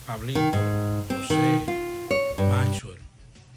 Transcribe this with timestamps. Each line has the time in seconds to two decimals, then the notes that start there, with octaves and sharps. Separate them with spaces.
0.35 D#3
0.53 G#2
1.10 C4
1.30 D#3
1.68 F4
2.11 C#5
2.38 G2